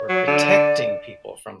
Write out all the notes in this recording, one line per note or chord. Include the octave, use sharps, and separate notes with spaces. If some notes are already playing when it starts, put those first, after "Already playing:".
Already playing: C#5
F#3
D3 D5